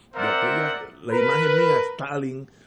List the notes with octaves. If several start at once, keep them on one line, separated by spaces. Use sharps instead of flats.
C4 A#4 C5 D5 E5 F#5
A#4 B4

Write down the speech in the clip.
De aquella, la imagen mía, Stalin,